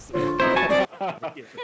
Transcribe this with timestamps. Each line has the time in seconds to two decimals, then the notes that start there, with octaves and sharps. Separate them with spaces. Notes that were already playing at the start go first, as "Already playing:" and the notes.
0.13 D3 F3 F4 C#5
0.27 C#6
0.40 C4 D#4 E4 C5
0.56 F#4 G#5 A5 B5 C#6 A6
0.70 C4 G#4 D5